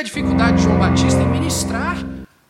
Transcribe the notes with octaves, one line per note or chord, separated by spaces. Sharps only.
C2 F2